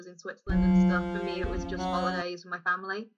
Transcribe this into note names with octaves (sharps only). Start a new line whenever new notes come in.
F3 F#3
C#4
F#3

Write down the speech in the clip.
was in Switzerland and stuff. For me, it was just holidays with my family.